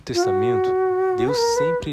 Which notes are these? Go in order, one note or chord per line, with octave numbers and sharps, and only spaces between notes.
F4
F#4
B4
A#4
B4